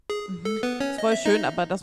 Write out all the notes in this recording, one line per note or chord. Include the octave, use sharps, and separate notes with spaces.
G#4
A4
B3 B4
C#4 C#5
D#5
E5
D#4 D#5